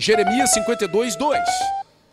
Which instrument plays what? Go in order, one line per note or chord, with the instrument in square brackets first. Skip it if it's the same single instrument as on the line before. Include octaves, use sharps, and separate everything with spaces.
[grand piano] F5
F#5
F#5
E5
F5
F#5
G5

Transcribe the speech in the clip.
Jeremias 52:2.